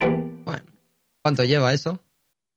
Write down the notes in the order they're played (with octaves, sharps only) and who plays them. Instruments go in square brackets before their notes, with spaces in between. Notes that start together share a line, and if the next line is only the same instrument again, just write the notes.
[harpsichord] E2 A#2 E3 G4 G5 A5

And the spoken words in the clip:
Bueno, ¿cuánto lleva eso?